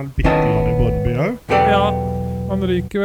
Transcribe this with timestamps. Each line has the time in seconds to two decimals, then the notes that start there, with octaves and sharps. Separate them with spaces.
0.24 D#3 B3 C#4 E4 D#5 A5
1.49 B1 E2 B3 G4 A4 D5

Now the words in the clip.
vel bitte grann i Brønnby òg. Ja. Han ryker